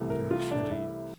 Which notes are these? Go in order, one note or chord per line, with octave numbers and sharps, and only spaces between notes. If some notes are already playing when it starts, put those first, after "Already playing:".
Already playing: C2 C3 E3 A3
A#4
F4
D4
E4